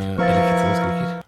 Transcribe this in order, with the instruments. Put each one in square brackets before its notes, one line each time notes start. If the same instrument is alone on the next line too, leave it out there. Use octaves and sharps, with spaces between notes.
[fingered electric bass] F3 [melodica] E4 A#4 C#6 [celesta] B4 F5 A6